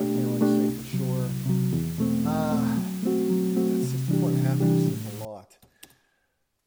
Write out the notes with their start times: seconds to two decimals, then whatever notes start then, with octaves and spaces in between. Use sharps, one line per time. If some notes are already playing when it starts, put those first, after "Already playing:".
Already playing: B2 A3 D4 G4
0.15 B2
0.41 A3 D4 G4
0.68 C2
0.93 C3 F#3
1.19 C2
1.46 C3 F#3
1.73 E2
1.98 B2 A3 C4
2.25 E2
2.51 B2 A3 C4
2.77 F#3
3.03 A3 C4 F#4
3.30 F#3
3.56 A3 C4 F#4
3.82 C3
4.08 E3 G3 D4 G4
4.34 C3
4.60 E3 G3 D4 G4
4.86 A2